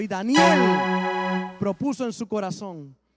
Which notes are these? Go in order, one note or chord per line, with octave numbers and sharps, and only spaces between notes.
F#3 G#5 B5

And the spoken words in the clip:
Y Daniel propuso en su corazón